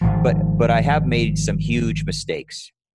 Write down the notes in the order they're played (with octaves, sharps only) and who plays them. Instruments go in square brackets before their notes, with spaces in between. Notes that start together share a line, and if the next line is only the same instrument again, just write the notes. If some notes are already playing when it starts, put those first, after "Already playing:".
[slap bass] G#1 C#2 F3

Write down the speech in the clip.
But but I have made some huge mistakes,